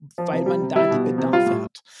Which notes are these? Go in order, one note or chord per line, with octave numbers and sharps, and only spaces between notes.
F3
C3
G3
C3
G3 E4
B2
F3
C3
G3 F4
A2